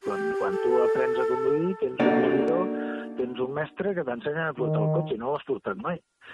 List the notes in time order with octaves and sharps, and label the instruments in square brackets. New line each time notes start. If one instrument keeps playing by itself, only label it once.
[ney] G4
G4
A4
[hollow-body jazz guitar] A#3 D4 D#4 F#4 A4 D5
[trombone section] D#3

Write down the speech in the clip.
Quan, quan tu aprens a conduir, tens un monitor, tens un mestre que t'ensenya a portar el cotxe, no l'has portat mai.